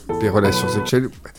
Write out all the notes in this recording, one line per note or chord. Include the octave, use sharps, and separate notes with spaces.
E2 A4
B2 F#3 B4